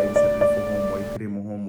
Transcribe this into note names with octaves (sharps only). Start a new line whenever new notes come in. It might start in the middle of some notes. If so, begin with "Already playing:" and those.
Already playing: D2 D5
D5
D5